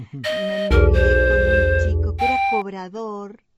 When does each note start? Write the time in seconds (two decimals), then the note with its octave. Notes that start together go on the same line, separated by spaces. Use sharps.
0.24 D#5
0.71 B1 E2 A#4
0.93 C5
2.19 G5